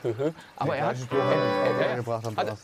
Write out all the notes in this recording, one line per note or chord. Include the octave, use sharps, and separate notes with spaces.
G2 D3 G3 B4 C#5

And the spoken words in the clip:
Hö, hö. Aber er hat, Spruch hat er auch wieder gebracht am Hat-.